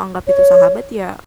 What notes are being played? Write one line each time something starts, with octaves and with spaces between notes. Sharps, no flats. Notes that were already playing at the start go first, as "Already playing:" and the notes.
C#5